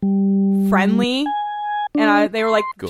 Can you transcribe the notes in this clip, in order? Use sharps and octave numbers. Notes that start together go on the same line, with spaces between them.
G3
G#5
D4
C6